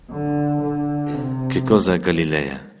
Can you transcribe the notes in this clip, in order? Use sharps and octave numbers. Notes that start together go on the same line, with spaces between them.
D3
D3
C3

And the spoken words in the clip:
Che cosa è Galilea?